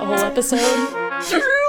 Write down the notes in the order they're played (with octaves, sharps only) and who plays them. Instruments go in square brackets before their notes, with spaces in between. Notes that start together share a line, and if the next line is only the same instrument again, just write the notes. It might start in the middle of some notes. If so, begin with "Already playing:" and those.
Already playing: [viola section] C#4 C#5
[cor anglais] F4
[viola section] C#4 C#5 [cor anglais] A#4
[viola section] F3 F4 [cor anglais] A#4
[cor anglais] C#4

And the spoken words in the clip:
whole episode, True.